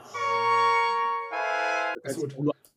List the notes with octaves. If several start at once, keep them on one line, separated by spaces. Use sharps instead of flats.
A#4 C#5 C#6
E4 A4 B4 C5 F5 G#5